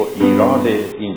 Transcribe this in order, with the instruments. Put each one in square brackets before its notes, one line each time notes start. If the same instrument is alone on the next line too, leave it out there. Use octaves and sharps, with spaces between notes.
[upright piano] G2 B3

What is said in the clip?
و ایراد این